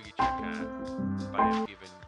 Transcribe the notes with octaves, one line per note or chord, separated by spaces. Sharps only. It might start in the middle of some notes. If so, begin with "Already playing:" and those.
C4 G5 C6
A3
C4
C4
G2
C4
A3 G5 C6